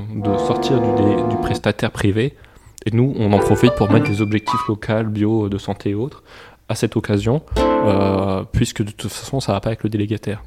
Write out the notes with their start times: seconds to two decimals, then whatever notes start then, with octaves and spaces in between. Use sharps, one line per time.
0.19 D2 E3 A#3 B3 F4
3.37 F4 G4 A4 B4
3.67 D5
3.90 D3 D#3 A#3 C4 D4
4.05 D7
4.48 B5 C#6 D#6
7.56 A3 C4 D4 E4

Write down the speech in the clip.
de sortir du, du prestataire privé et nous, on en profite pour mettre des objectifs locaux, bio, de santé et autres à cette occasion, euh, puisque de toute façon, ça va pas avec le délégataire.